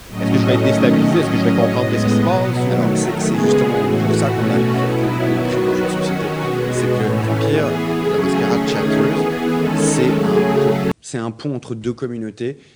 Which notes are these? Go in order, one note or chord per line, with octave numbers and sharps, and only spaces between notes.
A2 F#3 A3 C#4 D#5
D#3 F#3 A3 C#4
A2 F#3 C#4 D#5
A2 G#3 B3
B2 F#3 B3
D#3 F#3 A3
C#3 G#3 B3 G#4
A2 E3 A3 F#4
B2 A3 C#4
B2 F#3 B3 E4
D#3 F#3 B3 F#4
D#3 F#3 C#4
B2 G#3 B3
A2 E3 A3 C#4
E3 B3 G#4
C#3 F#3 A3 C#4
D#3 A3 C#4 G#4
E3 B3 G#4
D#3 G#3 C#4 A4
C#3 F#3 A3 G#4
F#3 C#4 A4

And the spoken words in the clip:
est que je vais être déstabilisé? Est-ce que je vais comprendre qu'est-ce qui se passe? ou- Alors, c'est justement pour ça qu'on l'a cré- qu'on qu'on crée un jeu de société. C'est que Vampire, la Mascarade Chapters, c'est un pont. C'est un pont entre deux communautés